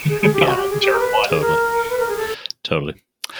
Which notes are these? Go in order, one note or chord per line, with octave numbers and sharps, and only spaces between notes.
G#4
G#4
G4
F#4
G4
G#4
G4
A#4
B4
G#4
A#4
B4
A#4
G#4
A4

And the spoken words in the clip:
yeah turn one totally totally